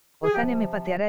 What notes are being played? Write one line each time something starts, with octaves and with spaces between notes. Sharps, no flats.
G#4
C3 F3 G4